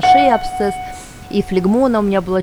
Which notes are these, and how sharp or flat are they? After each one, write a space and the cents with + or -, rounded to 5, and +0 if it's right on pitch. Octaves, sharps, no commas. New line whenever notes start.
F#5 -5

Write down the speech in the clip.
шее абсцесс, и флегмона у меня была,